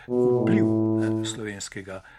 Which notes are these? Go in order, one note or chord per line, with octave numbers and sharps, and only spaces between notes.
B2
A2